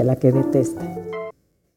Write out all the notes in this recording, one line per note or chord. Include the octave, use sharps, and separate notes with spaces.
F#3 A#3 D4 E4
G2 F3 F#5
A4
E5 C6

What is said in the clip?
a la que detesta.